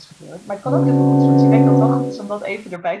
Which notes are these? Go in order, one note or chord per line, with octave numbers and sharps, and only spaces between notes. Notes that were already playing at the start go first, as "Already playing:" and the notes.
C#3 C4 D4 F#4 B4